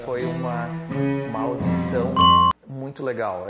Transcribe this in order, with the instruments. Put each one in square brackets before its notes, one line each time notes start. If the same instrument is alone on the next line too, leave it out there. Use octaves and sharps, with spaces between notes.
[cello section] E3
C#3
F2 B2 G3
[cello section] F2 [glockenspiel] C6 C#6 F#7